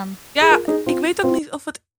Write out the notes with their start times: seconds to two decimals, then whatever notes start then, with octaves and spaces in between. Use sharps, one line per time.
0.41 G#4
0.49 F4 A#4
0.68 D#4 G#4
0.86 C4 F4
1.23 C4 F4